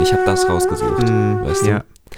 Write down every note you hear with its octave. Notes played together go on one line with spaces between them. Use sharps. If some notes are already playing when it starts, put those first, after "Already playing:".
Already playing: F#4
A4
A4
G4
F#4
G4